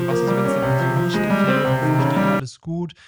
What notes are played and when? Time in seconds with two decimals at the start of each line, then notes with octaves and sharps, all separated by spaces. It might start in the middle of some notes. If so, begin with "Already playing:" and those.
Already playing: F3
0.10 A#3
0.27 G3
0.45 C#4
0.62 C3
0.79 F3
0.96 F3
1.14 G#3
1.30 G3
1.48 C4
1.64 C3
1.82 D#3
1.99 C#3
2.16 G3